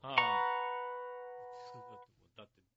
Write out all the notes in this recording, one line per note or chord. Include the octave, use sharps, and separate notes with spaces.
B4 F#5 A#5 C#6